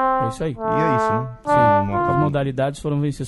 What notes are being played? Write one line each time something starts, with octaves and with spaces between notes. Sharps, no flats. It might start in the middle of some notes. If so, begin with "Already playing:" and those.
Already playing: C4
A3
D4
F4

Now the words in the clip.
É isso aí. E é isso, né? Sim. Não, não As modalidades foram vencidas.